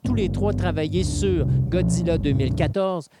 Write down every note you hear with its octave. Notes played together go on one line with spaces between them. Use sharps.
G#1 G2 G#3 B3
F1 C#2 D4
C2 F2 C3
C#2 B2 F3
G1
D2 G#2 C3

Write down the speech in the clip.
tous les trois travaillé sur Godzilla 2014,